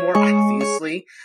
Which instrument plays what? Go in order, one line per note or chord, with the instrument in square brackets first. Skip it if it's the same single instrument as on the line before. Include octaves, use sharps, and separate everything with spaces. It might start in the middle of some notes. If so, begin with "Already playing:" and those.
Already playing: [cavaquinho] C#5
[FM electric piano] G#3 G#4 [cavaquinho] C#6
[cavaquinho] C#5